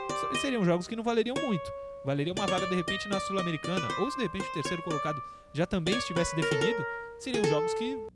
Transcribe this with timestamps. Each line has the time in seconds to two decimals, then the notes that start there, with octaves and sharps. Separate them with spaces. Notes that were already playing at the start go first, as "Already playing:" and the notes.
Already playing: G4 C5
0.09 D5
0.35 D#5
1.36 C#5
2.37 D5
2.48 C#5
2.58 D5
2.88 D#5
3.12 D5
3.38 D#5
3.64 D5
3.77 B4
3.90 C5
4.40 C5
4.65 C#5
4.90 D5
5.87 D5
5.92 C#5
6.16 B4
6.42 A#4
6.51 A4
6.61 A#4
7.34 G#4
7.44 A4